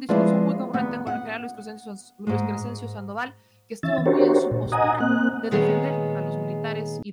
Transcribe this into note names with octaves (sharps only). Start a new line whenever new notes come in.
F3 G#3 B3 E4 D5
D#2 B3
F#5
G#2 G#3
E3 C#4 E5 A6
D4 F#4 G4 A#4 C5 C#5
A#2
D#5 F#5 G#5 A#5 D#6
A#3 C4 F#6
A#2 D#3 G#3 B3 G#4 C#5